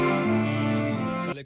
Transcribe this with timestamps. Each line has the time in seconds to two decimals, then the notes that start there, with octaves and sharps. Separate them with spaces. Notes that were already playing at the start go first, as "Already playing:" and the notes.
Already playing: D3 G3 C4 F4
0.26 A2 A3 D4
0.97 F3 C4 F4